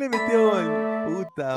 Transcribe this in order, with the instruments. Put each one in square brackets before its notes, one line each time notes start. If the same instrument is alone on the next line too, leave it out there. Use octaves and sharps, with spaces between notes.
[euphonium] A3 [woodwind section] A4 D5 E5 [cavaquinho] B5